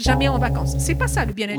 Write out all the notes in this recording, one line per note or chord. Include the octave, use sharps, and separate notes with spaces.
C2 C#3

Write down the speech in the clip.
jamais en vacances. C'est pas ça le bien-être.